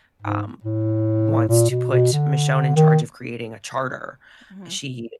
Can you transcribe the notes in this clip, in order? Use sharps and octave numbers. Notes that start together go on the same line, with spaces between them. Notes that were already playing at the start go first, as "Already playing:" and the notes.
G#2
A2
A#2
B2
B2
D3
D#3